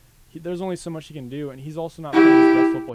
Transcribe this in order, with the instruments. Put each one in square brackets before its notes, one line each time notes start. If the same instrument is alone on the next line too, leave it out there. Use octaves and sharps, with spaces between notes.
[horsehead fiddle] E4 G4